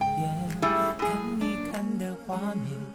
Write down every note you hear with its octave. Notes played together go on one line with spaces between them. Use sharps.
G5
G3 A3 E4 G#4
A2 G#4
D4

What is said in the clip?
眼。看你看的画面，